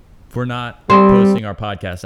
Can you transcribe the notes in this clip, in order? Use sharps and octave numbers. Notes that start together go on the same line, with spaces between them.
G3 C4